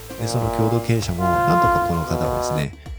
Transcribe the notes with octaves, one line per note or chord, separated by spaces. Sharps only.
A#2
F4
B2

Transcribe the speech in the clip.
でその共同経営者もなんとかこの方をですね